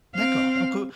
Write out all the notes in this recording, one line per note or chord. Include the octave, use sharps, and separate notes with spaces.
C4 F5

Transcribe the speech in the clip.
D'accord. Donc,